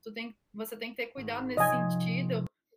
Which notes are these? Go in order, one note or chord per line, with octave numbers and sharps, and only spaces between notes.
G#1
C3 F3 G#3 D#5 G#5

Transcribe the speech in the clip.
Tu tem, você tem que ter cuidado nesse sentido